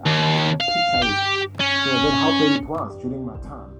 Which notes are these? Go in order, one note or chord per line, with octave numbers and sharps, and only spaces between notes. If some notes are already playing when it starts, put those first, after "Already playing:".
D#2
F5
G4
C#4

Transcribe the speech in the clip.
I can't even picture it. So that how bad it was during my time.